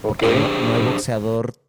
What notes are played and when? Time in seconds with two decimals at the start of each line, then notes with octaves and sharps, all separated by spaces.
0.23 D4 G4 G#4 C5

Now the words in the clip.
Porque no, no hay boxeador